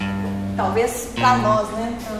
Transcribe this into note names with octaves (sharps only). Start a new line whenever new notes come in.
G2
A#2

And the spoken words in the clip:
talvez para nós, né?